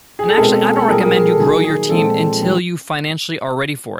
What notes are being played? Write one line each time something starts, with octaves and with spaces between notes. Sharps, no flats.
G#4
A4
B2 G#3 C4 G#4 A#4
A4
G#4
A4
A#2 G3 A#3 G#4 A#4
G#4 A#4
G#4
A4
D#3 F#3 A#3 G#4
G#4
A#2 F3 G#3 C4 A4
E3 G3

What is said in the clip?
And actually, I don't recommend you grow your team until you financially are ready for